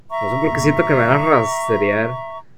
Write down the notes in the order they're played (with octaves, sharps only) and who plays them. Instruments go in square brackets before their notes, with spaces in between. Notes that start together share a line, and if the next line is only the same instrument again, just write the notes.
[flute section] E5 A#5 C#6